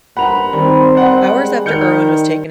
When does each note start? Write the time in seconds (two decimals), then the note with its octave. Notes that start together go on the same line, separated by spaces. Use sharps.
0.17 G2 A#4 C5 F#5 B5 F7
0.53 D#3 G3 C4
0.95 C5 D5 F#5
1.35 G#3
1.66 D#3 F6 G6 C#7